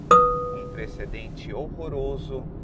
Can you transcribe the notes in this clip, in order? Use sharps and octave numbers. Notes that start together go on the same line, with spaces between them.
B4 D#6